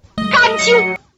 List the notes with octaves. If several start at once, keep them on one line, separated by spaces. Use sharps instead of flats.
G3 A3 D#5
F#3 C#7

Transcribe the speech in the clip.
甘休。